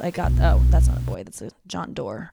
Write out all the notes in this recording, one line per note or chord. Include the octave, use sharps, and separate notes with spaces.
B1